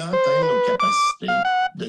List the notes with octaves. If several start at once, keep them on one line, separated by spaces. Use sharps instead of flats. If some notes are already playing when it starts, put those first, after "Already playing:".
C5
B4
D6
F5
F#5